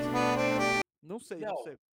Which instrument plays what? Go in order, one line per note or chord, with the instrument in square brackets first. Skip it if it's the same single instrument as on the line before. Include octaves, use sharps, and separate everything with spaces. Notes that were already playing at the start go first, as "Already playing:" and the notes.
Already playing: [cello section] B2 A3 D4
[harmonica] B3
C4
G4